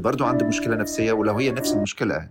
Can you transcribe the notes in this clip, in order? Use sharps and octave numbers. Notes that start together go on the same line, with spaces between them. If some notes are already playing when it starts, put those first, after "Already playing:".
D4 E4 D5
D#5
D#5
D5
D5
C#5
C5
C#5
D4 E4 D#5
F#4
D#4 F4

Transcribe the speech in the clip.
برضو عنده مشكلة نفسية ولو هي نفس المشكلة.